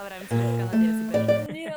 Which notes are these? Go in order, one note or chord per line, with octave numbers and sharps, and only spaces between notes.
A#2
A3
A2 D5
D5